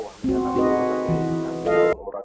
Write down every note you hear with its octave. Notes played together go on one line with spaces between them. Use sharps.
C4 F#4
D#4 F#4 G#4 B4 D#5
E3
F4 A4 D#5 F5